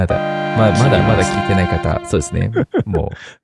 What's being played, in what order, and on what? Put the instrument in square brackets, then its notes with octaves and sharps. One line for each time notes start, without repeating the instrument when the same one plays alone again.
[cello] D3 G3 [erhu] F4 [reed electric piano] D#5 [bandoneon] G5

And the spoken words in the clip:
まだ、まあ、まだ、まだ聞いてない方、そうですね。もう、